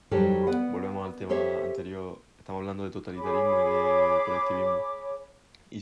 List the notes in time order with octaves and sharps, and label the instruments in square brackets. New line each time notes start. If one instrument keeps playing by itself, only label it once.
[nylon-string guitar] F2 D#3 F#3 G3 G4 A4
B3 B4 D5 F#5
G4 A4 C5 C#5 E5
[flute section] G#4 C#5 B5 D6